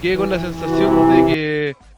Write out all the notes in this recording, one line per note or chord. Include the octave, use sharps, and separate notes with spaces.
E3
E3
E3
C3 F#4
E3 E4
C3 E4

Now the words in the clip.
quedé con la sensación de que,